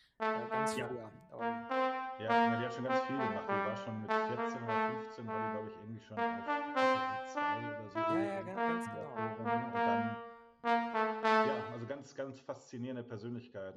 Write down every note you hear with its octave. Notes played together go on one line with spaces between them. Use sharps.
A3
A3
A#3
C4
A#3
C4
A3
G3
A3
A#3
A3
A3
A#3
D4
C4
D4
E4
A#3
A3
A#3
A#3
A#3
A3
A3